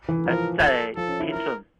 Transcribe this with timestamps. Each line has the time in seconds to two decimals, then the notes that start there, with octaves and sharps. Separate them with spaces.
0.09 E3
0.26 F3 A#4
0.62 A4
0.96 F3 A4
1.08 C#4
1.20 E4
1.31 A#4